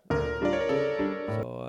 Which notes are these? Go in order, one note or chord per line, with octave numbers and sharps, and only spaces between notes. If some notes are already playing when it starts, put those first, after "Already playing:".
D2 A#4
D3 G3 D4 F4 D5
C#5
A#4
C#3 A4
G3 D4
A2